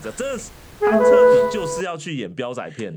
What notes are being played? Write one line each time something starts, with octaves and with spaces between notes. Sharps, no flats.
G#4
A3
B4